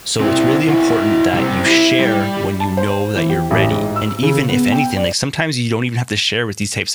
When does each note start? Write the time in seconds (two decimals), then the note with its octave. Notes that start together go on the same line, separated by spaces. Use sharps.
0.21 C4 E4
0.69 E4 F#4
1.34 G3 C4
1.66 E4
1.99 G3
2.60 A5
2.77 C5
3.16 E3
3.29 G4
3.51 A1
3.70 G#2
3.96 E6
4.23 C#3
4.49 B3
4.72 G5
4.96 D5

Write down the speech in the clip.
So it's really important that you share when you know that you're ready. And even if anything, like sometimes you don't even have to share with these types